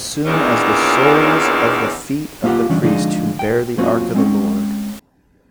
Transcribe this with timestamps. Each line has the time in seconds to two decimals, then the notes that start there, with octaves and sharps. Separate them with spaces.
0.25 E2 A#2 D#3 C#4 D4
2.44 A#3 F4 G4 F5 F#5
2.70 E3 G3 C#4 D4
2.82 D3 F3 G#3 D4 D#4 G#4
3.39 G5
3.78 F#3 A#3 C4 C#4 F4 F#4
4.15 G#3 C4 C#4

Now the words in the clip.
soon as the soles of the feet of the priest who bear the ark of the Lord